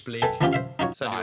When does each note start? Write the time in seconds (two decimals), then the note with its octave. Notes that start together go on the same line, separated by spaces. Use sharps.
0.22 A4 B4 E5 G5 G#5
0.41 E3 F3 B3 C#4 F4 G4
0.53 C5 E5 F5
0.79 D#4 F4 F#4 C#5